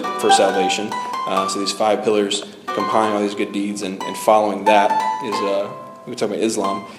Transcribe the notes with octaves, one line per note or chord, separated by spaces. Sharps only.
F#4 B4 D5 D6
E5
G5
F#5
F#5
G5
B5
C6
D6
F#4 C5 D6
C6
B5
C6
B5
A5
A5
B5
E4 A4 C5 C6
C6